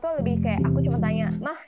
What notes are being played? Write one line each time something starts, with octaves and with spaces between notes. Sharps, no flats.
F1
E2 C3
E1